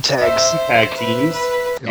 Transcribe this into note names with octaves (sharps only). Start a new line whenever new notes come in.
C5 E5
B4
B4